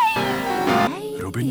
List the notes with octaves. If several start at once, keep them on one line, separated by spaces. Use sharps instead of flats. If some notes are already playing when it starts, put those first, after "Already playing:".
G#1 C3 G3 A#3
F#4 G5
C#2 F#2 A#2 F4 F5 D#6